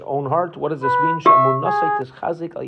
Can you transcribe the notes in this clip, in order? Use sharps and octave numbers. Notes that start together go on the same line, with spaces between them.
B4
G4 E5
G#4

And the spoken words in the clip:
own heart. What does this mean?